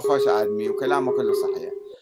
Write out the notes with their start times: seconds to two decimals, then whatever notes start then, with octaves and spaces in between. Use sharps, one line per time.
0.04 G#4
0.66 G4
0.87 F#4
1.09 G#4
1.29 G4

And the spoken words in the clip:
خوش آدمي وكلامه كله صحيح.